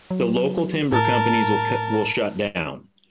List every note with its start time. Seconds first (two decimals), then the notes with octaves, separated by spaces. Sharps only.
0.11 F#3
0.92 A2 A#4 A5